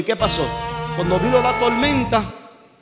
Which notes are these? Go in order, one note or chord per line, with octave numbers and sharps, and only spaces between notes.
F#1 B1 E3 A#3 D5
D#3
G1 A2 G#4 A4
A1 G2 A#2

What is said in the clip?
¿Y qué pasó? Cuando vino la tormenta,